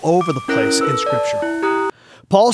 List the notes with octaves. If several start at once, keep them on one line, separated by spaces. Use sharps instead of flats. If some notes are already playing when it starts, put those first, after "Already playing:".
D6
C#4 E4 A#4 F#6 A#6 D7
A4 B4 E6
D5 A5
E4
G4 A#5 D#6 F#6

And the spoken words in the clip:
over the place in Scripture. Paul